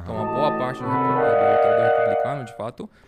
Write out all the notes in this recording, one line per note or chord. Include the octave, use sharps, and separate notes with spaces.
A1 F#4 G4 D#5 A5
C3 D#3 C#4 F#4 A4 B4
A#4 D5 D#5 F5 F#5